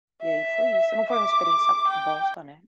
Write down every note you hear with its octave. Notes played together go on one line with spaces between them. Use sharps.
E5
D6
G5